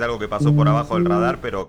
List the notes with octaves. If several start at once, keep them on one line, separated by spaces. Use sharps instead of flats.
D3
F3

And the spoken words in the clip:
algo que pasó por abajo del radar, pero